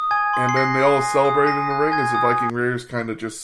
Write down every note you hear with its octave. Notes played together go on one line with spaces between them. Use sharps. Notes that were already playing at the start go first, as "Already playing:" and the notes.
Already playing: D#6
G#5 G#6
C6
C7
F#6 A#6
D#6
G#5
D#6
G#5 A#6
F#6
G#5 G#6
D#6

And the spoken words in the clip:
and then they all celebrated in the ring as the Viking Raiders kind of just